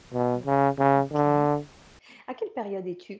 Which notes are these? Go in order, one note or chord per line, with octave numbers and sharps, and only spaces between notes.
B2
C#3
C#3
D3